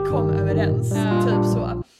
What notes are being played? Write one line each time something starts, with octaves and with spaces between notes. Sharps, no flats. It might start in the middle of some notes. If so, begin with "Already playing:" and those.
Already playing: G1 G4
G2 D#3
G1
G2 D#3
A#2
G3 D4
A#2 F4
G3 D4
A#1